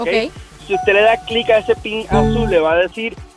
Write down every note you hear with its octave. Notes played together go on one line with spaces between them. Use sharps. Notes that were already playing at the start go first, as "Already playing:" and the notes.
F#5
G1 C#3 A3 A4 F#5 A5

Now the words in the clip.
Ok. Si usted le da clic a ese pin azul, le va a decir,